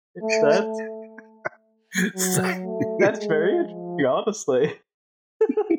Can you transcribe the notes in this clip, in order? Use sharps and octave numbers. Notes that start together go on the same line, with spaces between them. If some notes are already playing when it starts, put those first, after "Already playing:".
A3
F#3
A3
G#3
F3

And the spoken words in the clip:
That's That's very interesting, honestly.